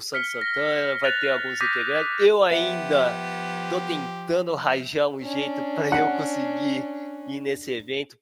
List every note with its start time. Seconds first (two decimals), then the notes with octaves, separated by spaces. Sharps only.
0.14 F6 B6 C#7 G7
0.41 A#6
1.04 F#6 A6 F7
1.61 D6 D#6 G6 A#6 B6 D#7
2.51 F3 B3 G4 E5
5.23 C#4 D4
5.92 F#5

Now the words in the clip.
Santos Santana, vai ter alguns integrantes. Eu ainda tô tentando rajar um jeito para eu conseguir ir nesse evento,